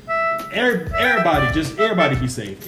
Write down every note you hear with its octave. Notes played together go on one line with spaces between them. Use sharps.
E5
E5
G5
E5
D5
E5
A4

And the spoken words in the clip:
every- everybody, just everybody be safe.